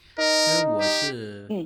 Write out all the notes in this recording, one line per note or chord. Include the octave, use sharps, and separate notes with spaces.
D#4 A#4
G4